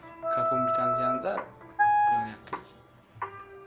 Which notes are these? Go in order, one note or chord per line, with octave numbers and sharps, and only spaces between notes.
E5
G#5